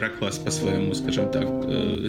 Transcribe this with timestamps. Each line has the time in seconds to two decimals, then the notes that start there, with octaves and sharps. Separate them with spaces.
0.04 F4
0.17 F4
0.33 D#3
0.46 D#3
0.61 A#3
0.75 A#3
0.89 C3
1.04 C3
1.18 C4
1.33 C3
1.46 C3
1.60 C3
1.75 G#3